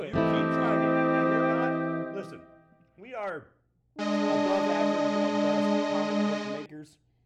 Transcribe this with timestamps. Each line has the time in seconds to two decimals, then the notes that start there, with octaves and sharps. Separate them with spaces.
0.13 E3 A3 C4 E4 G4 D#5
3.99 G#3 D4 D#5